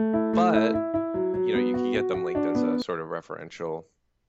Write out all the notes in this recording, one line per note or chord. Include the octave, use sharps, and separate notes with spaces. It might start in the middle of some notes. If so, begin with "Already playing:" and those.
Already playing: A3
E4
A3
E4
E4
E4
F#3
F#3
B3
F#4
F#4
F#4
D4
B3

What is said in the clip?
But you know, you can get them linked as a sort of referential